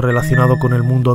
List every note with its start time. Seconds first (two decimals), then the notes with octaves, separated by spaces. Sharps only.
0.11 A#6
0.22 D#3
0.34 A6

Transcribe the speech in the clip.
relacionado con el mundo